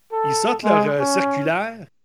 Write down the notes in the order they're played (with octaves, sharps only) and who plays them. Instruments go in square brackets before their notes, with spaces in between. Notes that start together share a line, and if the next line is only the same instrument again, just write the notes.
[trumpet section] A4
G#3
C#4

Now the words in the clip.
ils sortent leur circulaire,